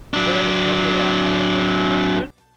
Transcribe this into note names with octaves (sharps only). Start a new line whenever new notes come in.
F#3 D4